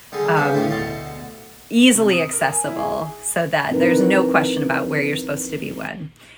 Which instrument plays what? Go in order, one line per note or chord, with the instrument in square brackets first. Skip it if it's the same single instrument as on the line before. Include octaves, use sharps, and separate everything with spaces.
[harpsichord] D3 G3 G#4
C#3 B3 G4 F5 G#5
A2 F4 G4 C#5
D2 B2 D3 A5 C6
[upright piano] C3
D#6
A#4
G#5
E4
G#4
[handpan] F3 C4 D#4 E4 A#4 B4